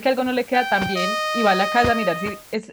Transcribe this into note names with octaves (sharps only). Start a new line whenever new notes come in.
G5
D#5